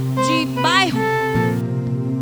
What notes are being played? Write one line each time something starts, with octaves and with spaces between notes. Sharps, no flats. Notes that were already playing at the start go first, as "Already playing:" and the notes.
C5
B4
A4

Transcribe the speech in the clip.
de bairro.